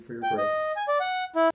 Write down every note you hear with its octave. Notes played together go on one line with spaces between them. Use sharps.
G5
D#5
G#5
D5
F#5
E4